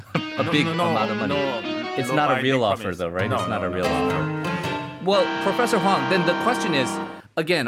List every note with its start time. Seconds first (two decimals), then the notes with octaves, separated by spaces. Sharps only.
0.16 D#4
0.37 A2
0.52 E3
0.74 B4
0.96 G#3
1.31 G3
1.44 F4
1.65 D#4
1.83 F#4
2.00 C#5
3.19 A#2
3.39 D#5
3.83 D3 C4 D#4
4.10 D#3
4.44 F3 C#4
4.63 C3 D4 A#4
5.13 G2 E4 A#4 G5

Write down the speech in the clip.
a No, big no, no, amount of money. no it's not a real offer, promise. though, right? No, it's not no, a real offer. not. Well, Professor Hwang, then the question is again,